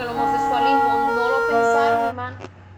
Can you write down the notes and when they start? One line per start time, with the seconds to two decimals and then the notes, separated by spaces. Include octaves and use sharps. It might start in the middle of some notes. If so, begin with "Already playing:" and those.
Already playing: D#3
0.14 C#4
0.60 A#4
1.06 A#4
1.51 A#3
1.98 A#4